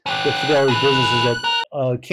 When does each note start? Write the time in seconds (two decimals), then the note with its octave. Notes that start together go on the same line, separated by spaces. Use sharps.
0.06 C#4 G4 F#6
0.68 G#4 B4
1.44 A#4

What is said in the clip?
the Fidelity business is that uh,